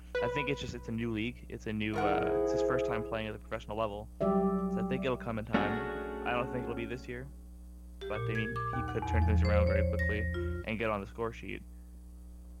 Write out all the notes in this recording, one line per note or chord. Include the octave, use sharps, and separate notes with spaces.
B4
D#3 D#4 E4 G#4 A#4 F#5
C5
F#3 G3 G4 D5 E5
A3 C#4 D4 F#4 G#4
G4
A#2
G#6
D6
D#2
F#5
E2
F3
C5
C#5
A#6
F4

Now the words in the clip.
I think it's just it's a new league. It's a new uh, it's his first time playing at the professional level. So I think it'll come in time. I don't think it'll be this year, but I mean he could turn things around very quickly and get on the score sheet.